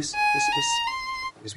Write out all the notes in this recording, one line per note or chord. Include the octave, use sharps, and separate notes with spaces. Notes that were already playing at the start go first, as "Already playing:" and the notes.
G#5
A#5
C6